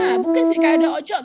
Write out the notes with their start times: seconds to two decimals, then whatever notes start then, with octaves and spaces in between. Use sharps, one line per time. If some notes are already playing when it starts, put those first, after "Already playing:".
Already playing: F#4
0.24 E4
0.56 E4